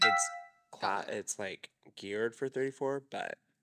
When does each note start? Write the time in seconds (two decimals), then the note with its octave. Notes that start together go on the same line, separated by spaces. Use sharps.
0.01 F5 G5 E6 B6